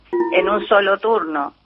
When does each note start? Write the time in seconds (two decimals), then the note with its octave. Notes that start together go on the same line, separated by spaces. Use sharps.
0.13 F4
0.20 E4
0.39 G#4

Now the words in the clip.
en un solo turno.